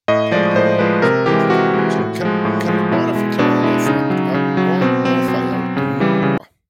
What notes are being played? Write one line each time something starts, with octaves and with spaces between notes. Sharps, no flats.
A2 D#5
F3 G#3 D5
A2 C5
F3 G#3 B4
C3 A#4
E3 G#3 G4
C3 F#4
E3 G#3
A2
F3 G#3
A2
F3 G#3
B2 E4
G#3
B2 D4
G#3 E4
C#3 D#4
F#3
C#3
F#3
B2 C4
F#3 C4
B2 C4
F#3
C#3
E3 G3
C#3